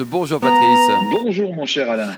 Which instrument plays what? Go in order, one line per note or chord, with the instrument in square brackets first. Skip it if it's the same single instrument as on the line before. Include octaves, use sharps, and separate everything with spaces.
[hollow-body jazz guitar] B3 [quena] A#5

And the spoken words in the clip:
Bonjour Patrice. Bonjour mon cher Alain.